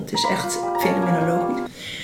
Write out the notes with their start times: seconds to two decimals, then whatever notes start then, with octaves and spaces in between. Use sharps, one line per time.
0.14 A#5
0.24 A#3 B5
0.44 F4
0.63 G3
0.75 A#5
0.82 C#4 A5
1.02 A#3
1.21 F4
1.40 G3 C#6